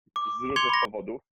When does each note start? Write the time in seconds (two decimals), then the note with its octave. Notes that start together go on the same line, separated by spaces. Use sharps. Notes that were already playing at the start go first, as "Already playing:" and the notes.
0.16 D6
0.56 C6 D6 G#6 C#7 F7 G7
0.69 B5 A#6